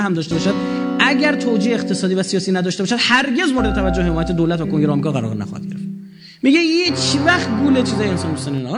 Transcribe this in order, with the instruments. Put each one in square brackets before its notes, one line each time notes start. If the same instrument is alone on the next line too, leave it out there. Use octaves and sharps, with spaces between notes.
[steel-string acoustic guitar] F#3 B3 C#4
[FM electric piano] A#1 C4 E5 G5 F6
E3 G3
[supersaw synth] F#2 C3